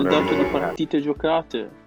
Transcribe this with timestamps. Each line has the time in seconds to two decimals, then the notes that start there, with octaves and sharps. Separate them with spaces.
0.09 G2
0.19 F2
0.25 F#2
0.41 E2